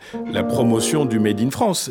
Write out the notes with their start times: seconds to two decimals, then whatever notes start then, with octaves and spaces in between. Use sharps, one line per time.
0.13 A#3
0.35 A#3 D4
0.56 G4 A#4
0.77 F4 G#4